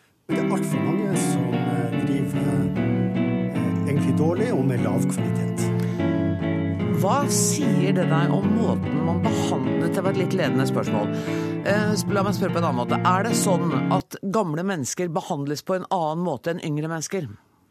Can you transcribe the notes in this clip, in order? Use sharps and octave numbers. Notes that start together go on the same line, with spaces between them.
D#3 G3 C4 E4
D#3 G3 C4 E4
C#3 F3 A#3 D4 F#4
C#3 F3 A#3 D4 F#4
D2 C#3 F#3 A3 D4
D2 C#3 F#3 A3 D4
B1 A#2 F#3 B3 E4
B1 A#2 F#3 B3 E4
G#2 F3 A3 C4 D#4
G#2 F3 A3 C4 D#4
C#3 F#3 B3
C#3 F#3 B3
A#2 F3 A3
A#2 F3 A3
G2 E3 A3 C#4 E4
G2 E3 A3 C#4 E4
B1 A#2 F3 G#3
B1 A#2 F3 G#3
D3 F#3 A3 C#4
D3 F#3 A3 C#4
G2 D#3 F#3 B3
G2 D#3 F#3 B3
A2 E3 G#3 C#4
A2 E3 G#3 C#4
C3 D#3 G3
C3 D#3 G3
A2 E3 A3 D4
A2 E3 A3 D4
B1 A2 F3
B1 A2 F3
A#2 F3 A#3
A#2 F3 A#3
C#3 F3 A#3 D#4
C#3 F3 A#3 D#4